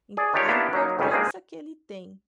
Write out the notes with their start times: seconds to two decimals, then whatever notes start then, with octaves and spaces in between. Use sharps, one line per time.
0.17 G#4 D5
0.33 D#3 D4 F4 G4 C#5
0.48 A#3 B3 D4 E4 F4 G4
0.73 F#3 A#3 D#4
0.99 F2 G#2 C#3 G3 C#4
1.11 G#3 A#3 C4 D4 G#4